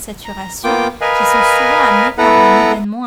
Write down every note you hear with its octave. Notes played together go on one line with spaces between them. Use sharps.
A#5
A#3 B3 F4 G5 D6
A#4 B4 D#5 F5 G#5 B5
B3 E4 A4 B4 F#5 A#5